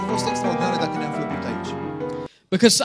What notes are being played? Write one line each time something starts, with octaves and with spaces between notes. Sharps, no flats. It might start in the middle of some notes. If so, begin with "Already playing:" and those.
Already playing: E2 G3 B5
B2 A5
B2 G#5
A#3 G5
G3 G#5
D#3 G5
A#3 F#5
G3 E5
F#2
F3
C#3
D#3
B3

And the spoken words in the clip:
fi fost extraordinare dacă ne-am fi oprit aici. Because